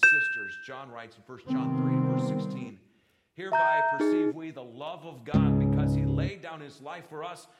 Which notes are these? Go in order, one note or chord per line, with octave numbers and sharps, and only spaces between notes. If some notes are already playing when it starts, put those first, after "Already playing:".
G6 E7
C3 D#3 G3 B3 C4
E5 A#5 G6
D#4 G#4
C#2 G#2 C#3